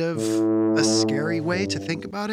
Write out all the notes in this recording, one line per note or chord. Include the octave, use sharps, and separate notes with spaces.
A2
G2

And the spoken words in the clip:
of a scary way to think about